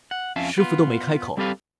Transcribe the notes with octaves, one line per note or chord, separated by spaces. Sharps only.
F#5
F2 C#4 E5 F5 A5
B3 F4
G3 C4 G4 A4 B4 F5